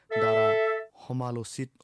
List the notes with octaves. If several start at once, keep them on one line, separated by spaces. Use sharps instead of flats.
A4 E5